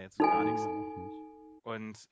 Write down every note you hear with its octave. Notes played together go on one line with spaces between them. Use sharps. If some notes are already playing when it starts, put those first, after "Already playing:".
D#4 A4 G#5